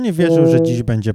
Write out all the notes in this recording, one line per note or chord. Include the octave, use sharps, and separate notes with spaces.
E3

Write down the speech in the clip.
nie wierzył, że dziś będzie